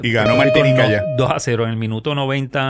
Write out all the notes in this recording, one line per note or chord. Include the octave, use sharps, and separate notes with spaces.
D#5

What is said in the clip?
Y ganó Martinica no- ya. 2 a 0 en el minuto 90